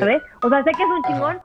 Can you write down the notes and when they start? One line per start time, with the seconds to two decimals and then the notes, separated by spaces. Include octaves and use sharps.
0.13 F#6
0.42 D#6
0.74 B5
1.04 F#5